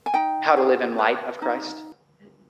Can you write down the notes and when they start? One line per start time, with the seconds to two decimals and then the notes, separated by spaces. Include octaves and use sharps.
0.06 G#5
0.14 D#4 G5
0.57 G#4
0.98 B4
1.42 D#4